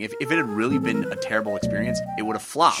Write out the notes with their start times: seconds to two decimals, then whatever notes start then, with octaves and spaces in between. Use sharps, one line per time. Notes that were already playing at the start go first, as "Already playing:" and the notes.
0.08 A#4
0.24 A4
0.47 G#4
0.70 A2 E3 G3 C4 A4
0.82 A4
0.92 A#4
1.04 B4
1.16 C5
1.30 C#5
1.46 D#5
1.61 C#2 B2 F#3 A3 D5
1.84 D#5
2.07 G5
2.22 F#5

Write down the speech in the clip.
If, if it had really been a terrible experience it would have flopped.